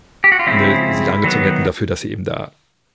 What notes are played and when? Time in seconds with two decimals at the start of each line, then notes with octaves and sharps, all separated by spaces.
0.24 G4
0.32 F#4
0.39 F4
0.46 C#3 F3 G#3 C4 E4
1.24 D#3 F#3 B3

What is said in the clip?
ne, sich angezogen hätten dafür, dass sie eben da